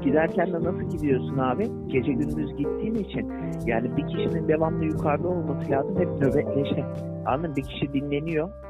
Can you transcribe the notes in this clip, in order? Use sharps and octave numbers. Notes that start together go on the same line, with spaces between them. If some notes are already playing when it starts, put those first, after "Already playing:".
Already playing: F3
A3
G3
D#2
D#2
D#2
D#2
G3
C2
A#2
G3
C4 G#4 A#4
G3
C4
E3
G3
E3
G#2 G#4 A#4
E3
G3
A1
A1
E3
A1 A4 B4
A1 A#4 C5
A2 B4 C#5
G#3 C5 D5
E3
E3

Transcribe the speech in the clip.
Giderken de nasıl gidiyorsun abi? Gece gündüz gittiğin için yani bir kişinin devamlı yukarıda olması lazım hep nöbetleşe. Anladın Bir kişi dinleniyor